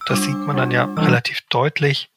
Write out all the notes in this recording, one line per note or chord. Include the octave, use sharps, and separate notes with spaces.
E6
G3 D4 D6
G3 D4
E3 G3 D4 E6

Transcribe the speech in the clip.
Das sieht man dann ja relativ deutlich.